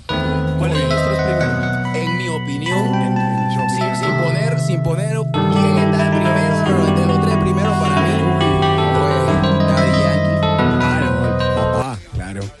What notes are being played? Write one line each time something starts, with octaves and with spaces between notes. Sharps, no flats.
E2 D#3 A3 C4 B4
C5
E5
D#5
F#5
B2 F#3 B3 F#5
F#5
B5
B5
B5
B2 G3 C4 A5
G5
A5
A5
A5
E5
C3 D#3 A3 E5
G2 D#3 G3 A4
G4
E4
E4
D#4
E4
F#2 D#3 G3 B3 F#4
G4
F#4
E4
F#4
F#4
F#2 D#3 A3 C4 E4
F#4
G4
G4
A4
B4
C5
F#2 D#3 G3 E4
C5
D#5
E5
D#5
A4
E2 B2 F#3 B3 B4
B4
C5
D#5
C5
A4